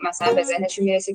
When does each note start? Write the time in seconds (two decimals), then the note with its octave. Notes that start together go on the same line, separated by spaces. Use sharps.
0.20 G#3
0.26 A#4
0.31 C#4